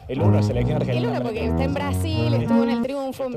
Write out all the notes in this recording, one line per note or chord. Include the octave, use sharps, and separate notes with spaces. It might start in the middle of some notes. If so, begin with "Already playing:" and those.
G#2
B1
B2
E2
F#2
A#2
A#3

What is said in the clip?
El uno, selección argentina. El uno, porque está en. Brasil, Sí. estuvo en el triunfo, me Estuvo.